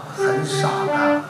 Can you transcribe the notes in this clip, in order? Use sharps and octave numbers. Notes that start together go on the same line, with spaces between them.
G4
G4
D4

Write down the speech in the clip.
很傻的。